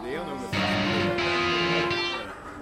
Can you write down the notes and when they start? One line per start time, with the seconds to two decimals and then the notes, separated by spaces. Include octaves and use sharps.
0.12 G3
0.53 G2 F#3 D#4
0.85 F4
1.19 E4 G#4
1.91 G4